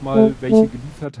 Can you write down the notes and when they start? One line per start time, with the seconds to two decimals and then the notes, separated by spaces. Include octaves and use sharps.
0.14 A3
0.50 A3